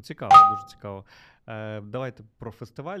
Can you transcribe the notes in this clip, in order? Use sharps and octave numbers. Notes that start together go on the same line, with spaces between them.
G5 D#6